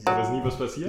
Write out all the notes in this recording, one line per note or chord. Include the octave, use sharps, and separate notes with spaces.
F#3